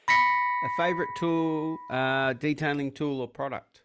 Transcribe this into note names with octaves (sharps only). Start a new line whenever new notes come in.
B5 A#6 B6 C#7